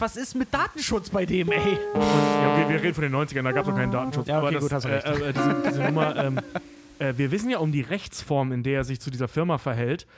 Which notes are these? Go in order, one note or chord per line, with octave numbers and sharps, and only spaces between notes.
G#4
D3 G#3 A#4
G4
G3
G3
C4
D3
C#4 D4 F4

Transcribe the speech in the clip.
Was ist mit Datenschutz bei dem, ey? Und ja, okay, wir reden von den 90ern, da gab es noch keinen Datenschutz. Ja, okay, aber das, gut, hast recht. Äh, äh, diese, diese Nummer, ähm, äh, wir wissen ja um die Rechtsform, in der er sich zu dieser Firma verhält.